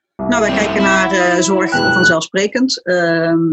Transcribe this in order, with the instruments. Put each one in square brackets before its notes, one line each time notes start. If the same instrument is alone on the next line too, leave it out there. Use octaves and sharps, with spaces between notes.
[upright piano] C2
[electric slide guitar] G3 A3 C4
E4
[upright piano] C5
[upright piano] E1 E2 G5 [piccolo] F#6